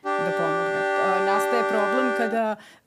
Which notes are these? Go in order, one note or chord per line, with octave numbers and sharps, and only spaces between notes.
D4 G4